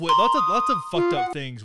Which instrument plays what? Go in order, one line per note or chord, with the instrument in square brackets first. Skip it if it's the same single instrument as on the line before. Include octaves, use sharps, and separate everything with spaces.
[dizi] A#5 [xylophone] C6
[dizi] D#6
F4
F#5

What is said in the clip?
lots of lots of fucked up things